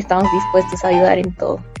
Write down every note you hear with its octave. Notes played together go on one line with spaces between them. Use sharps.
A5 B5
G#5
G5 A5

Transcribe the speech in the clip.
estamos dispuestos a ayudar en todo.